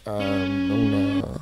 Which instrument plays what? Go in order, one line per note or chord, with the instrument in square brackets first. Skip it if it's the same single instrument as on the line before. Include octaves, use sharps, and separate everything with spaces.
[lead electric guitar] C#4